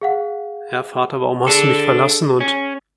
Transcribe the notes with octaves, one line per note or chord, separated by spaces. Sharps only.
G#4 F5 F#5
D4 G#4 A4
C#4